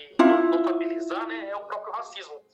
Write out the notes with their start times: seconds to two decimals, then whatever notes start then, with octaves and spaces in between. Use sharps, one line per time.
0.19 E4 F4